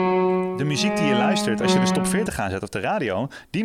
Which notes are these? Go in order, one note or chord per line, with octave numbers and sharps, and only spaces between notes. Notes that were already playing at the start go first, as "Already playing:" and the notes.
Already playing: F#3
G#3
F#3